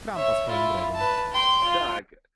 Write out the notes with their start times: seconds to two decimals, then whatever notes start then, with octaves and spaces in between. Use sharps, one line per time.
0.16 C#5 E5
0.48 E4 F4
0.95 B4 A5
1.32 G5 C6
1.63 F4